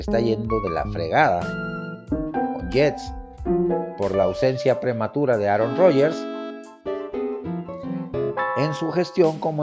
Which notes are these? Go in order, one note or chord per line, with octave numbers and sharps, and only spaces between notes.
G#3
C#6
D6
G#2
A#2 E3 F#3 A4 E5 F6
D#3
B3 C4 A#4 B4 F#5 G5
F3 F#3 F4
A#4 B4 E5 G#5
D5
A#3 C#4 E4 G#4
D4 G4 G#4 D5 E5
B3 C4 G#4 A4 B4
F3 E4 A#4
C#5
E3 F#3 C4
C3 G#3 F4 G#4 D5 E5
C5 G#5 B5 C#6 E6 A6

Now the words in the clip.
está yendo de la fregada con Jets por la ausencia prematura de Aaron Rodgers en su gestión como